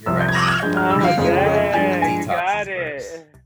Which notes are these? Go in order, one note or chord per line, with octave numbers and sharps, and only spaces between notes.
C2 C3 F3 E6
G6
G#6
A#6
G#6
G2 F3 G#3 G6
F6
E6
F5
F2 C#3 F3 G#3 F5
G5
E5
G2 F3 G#3 G#5
G#5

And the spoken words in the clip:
You're right. Oh, Read you wrote yeah, your you detoxes got verse.